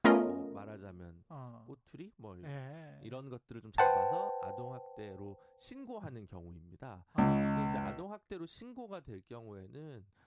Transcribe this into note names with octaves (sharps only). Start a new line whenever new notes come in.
A3 B3 C#4 F4 A#4 D#5
B4 C5 F#5 G5 A5
C#2